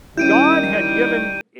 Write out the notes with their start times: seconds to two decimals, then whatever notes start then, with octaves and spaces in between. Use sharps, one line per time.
0.17 D#3 G3 C#4 D#4 E4 G6 D7 D#7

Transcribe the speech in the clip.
God had given